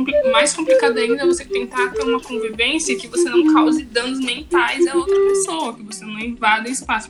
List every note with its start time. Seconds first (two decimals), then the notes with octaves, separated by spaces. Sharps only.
0.12 D5
0.22 C5
0.34 D5
0.67 C5
0.80 A#4
0.93 A4
1.07 A#4
1.22 F4
1.50 G4
1.77 G4
1.93 A4
2.05 A#4
2.32 A4
2.86 G4
3.15 F4
3.33 F4
3.42 D#4
4.51 F4
4.78 F4
4.93 F4
5.06 G4